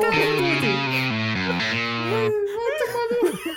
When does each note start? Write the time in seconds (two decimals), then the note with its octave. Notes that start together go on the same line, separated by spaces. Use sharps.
0.14 D#3
0.39 C#3
0.63 C#3
0.87 C3
1.11 A2
1.36 F#2
1.48 F2
1.59 A2
1.71 A#2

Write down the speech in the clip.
tava, doido.